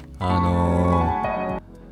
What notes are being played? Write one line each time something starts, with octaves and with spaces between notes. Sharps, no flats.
B5
A2 A5 C#6
A5 C#6
F#3 C#4
B5
C#6
G#5 B5
A2 F#5 A5
D#5 F#5
F#3 C#4